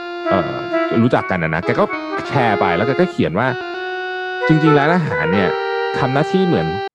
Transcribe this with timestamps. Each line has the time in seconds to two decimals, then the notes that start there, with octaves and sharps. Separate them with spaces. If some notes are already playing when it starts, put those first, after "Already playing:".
Already playing: F4
0.24 E4
0.71 E4
1.17 F#4
1.63 E4 G#4
1.86 F#4
1.93 D#4
2.09 G4
2.17 E4
2.25 F4
2.32 G#4
3.48 F#4
3.61 F4
3.74 F#4
4.40 B4
4.64 A4
4.86 A#4
5.10 B4
5.23 A#4
5.33 G4 A4
5.48 A#4